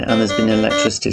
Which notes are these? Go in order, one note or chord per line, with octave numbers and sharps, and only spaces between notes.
C4
D4
C4
D4